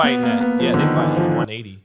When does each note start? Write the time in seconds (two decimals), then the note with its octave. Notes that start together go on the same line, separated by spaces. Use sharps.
0.03 B3
0.23 A#3
0.41 B3
0.59 F3
0.74 D3
0.79 D#3
0.97 E3
1.16 F3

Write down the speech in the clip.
fighting that. Yeah, they fight like a 180.